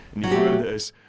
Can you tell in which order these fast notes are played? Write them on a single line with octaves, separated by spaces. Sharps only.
F#3 F#4 G4 A3